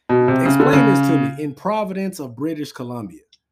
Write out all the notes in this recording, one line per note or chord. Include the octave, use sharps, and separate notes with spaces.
B2
C3
C#3
D3
C#3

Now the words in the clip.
Explain this to me. In Providence of British Columbia,